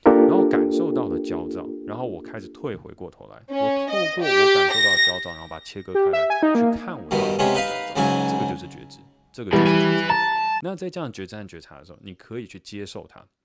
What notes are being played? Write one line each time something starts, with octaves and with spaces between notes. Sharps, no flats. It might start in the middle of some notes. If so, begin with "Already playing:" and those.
A#3 D4 F4 G4 A4 A#4
C#4
D#5
G4
A#6
G4
E5
G#5
D#4
A#3
G2 B2 D#3
C3 G#3 B3 C#4
D#4 B4 F5
C#2 G#2 C#3 F#3 G#5
B2 E3 G3 G#3
B4 G#5
A5 A#5